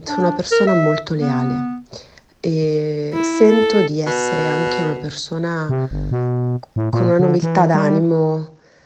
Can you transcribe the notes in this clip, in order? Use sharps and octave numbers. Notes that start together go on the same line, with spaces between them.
D4
A#4
E5
B3
E4
A4
B2
C3
G1
B2
A2
A#2
D3
E3
G3